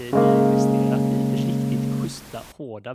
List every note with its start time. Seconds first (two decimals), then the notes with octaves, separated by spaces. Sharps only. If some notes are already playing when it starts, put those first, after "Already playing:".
0.13 C#3 G#3 A#3